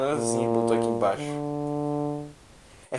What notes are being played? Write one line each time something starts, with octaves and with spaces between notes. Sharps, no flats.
A#2
D3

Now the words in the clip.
Né? Assim ele botou aqui embaixo. É